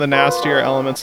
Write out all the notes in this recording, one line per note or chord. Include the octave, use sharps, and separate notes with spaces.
A#3 F4 B4
B3 D4 G#4 A#4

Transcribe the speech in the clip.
the nastier elements